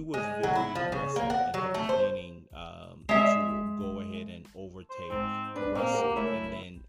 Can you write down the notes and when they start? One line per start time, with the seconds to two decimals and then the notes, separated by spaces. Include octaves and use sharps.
0.14 G#3
0.43 F#3
0.55 E4
0.75 F3
0.92 C#3
1.16 A#3
1.30 F#5
1.54 F#3
1.74 A3
1.89 C5
3.09 G#3 E5
4.90 C5
5.10 G#2 C4
5.56 D4 B4
5.75 A#2 A#3 C4
5.93 G4 A#4 F#5
6.16 C#3 A3 E4 A#4